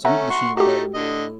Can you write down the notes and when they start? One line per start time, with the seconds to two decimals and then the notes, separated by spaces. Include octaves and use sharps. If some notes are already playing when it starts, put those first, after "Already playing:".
0.05 A3 C#4 E5 F#5 A#5
0.30 F#4 C6 C#6
0.57 A3 D#4 F#4 G4
0.94 D3 D#5